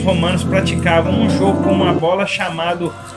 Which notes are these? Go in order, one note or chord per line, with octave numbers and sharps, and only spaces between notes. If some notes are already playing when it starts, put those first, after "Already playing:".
Already playing: F2 C3 E3 A3 B3
F2 C3 E3
D4
F#2 D3 F3 B3 C#4
C4 D4
D4 E4
D#4 F4
D3 F3 F#4 G#4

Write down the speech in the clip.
romanos praticavam um jogo com uma bola chamado